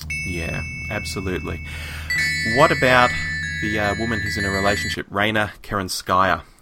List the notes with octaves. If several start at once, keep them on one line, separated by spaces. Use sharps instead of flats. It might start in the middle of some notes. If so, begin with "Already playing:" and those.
Already playing: E1 D#2 C#3
C#7 E7
E1 D#2 C#3
E1 D#2 C#3
B6
E2 D#3 A3 C#4 A6 C#7
B6
E2 D#3 A3 C#4 A6
G#6
E2 D#3 A3 C#4 A6
B6
A6
B6
E2 D#3 A3 C#4 A6
B6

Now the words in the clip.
Yeah, absolutely. What about the uh, woman he's in a relationship, Raina Kerenskaya,